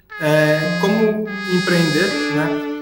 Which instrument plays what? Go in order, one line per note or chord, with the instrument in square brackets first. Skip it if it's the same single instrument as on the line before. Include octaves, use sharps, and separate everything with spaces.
[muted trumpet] G#4
[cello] F3
[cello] G3 [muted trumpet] G#4
[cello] D4 A4